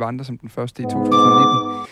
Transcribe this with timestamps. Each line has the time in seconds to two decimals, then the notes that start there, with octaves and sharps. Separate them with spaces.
0.83 G#2 B3
1.11 D6